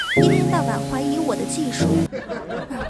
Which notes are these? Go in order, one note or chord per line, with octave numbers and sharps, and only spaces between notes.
E2 C#3 G#3
F#1 F#2 E3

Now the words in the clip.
一天到晚怀疑我的技术。